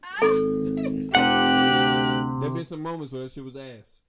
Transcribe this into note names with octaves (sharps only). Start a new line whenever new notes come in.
G#1 A4
F1 C3 G4 F#5 F#6
D2